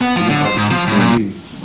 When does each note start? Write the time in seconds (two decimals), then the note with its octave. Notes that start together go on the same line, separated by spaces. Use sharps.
0.01 B3
0.16 F3
0.30 D3
0.45 C5
0.57 G#2
0.71 F3
0.87 A2
1.00 A#2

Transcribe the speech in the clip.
you know, by the people he hmm. came